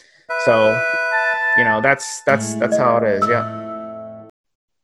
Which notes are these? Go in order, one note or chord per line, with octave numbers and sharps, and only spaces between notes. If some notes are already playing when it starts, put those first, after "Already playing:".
B4 E5
A5
A2 G#3 A3
D#5
F2 A2 A3 E6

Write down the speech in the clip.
So, you know, that's that's that's how it is. Yeah.